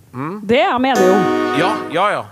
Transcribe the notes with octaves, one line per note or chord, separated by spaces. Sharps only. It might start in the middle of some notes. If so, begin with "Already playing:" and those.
G#2 B3 D#4 F#4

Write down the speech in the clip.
Mm? Det er enig om. Ja, ja, ja.